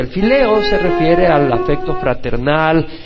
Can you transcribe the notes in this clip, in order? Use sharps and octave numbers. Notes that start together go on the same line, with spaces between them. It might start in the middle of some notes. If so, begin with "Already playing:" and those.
G#4
G#4
F4
F#4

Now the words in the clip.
El fileo se refiere al afecto fraternal